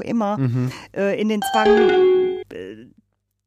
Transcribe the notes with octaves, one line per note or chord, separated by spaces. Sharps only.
G5
G5
G#4
F#4
F#4